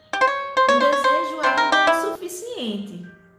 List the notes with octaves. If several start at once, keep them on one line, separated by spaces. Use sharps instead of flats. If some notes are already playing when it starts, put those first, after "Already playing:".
G4
C5
C#5
C5
C#5
C5
C#5
C5
C3 G3 C4 C5
A#4
G4
E4